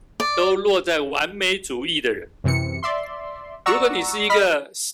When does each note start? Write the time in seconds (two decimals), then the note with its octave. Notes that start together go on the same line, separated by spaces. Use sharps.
0.20 D5
2.44 F#2 C3 E3 C#7
2.83 D5 E5 C6
3.66 D5 F#5 A#5 C#6 E6
4.30 D#5 B5 F6 B6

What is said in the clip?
都落在完美主义的人，如果你是一个